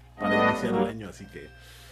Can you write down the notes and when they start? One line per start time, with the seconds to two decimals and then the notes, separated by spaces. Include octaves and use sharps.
0.19 G3 A3 B3 D4 D#5
0.55 F#3 G3 A#3